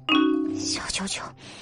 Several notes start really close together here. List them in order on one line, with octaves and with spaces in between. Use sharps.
D#4 C#4 F#4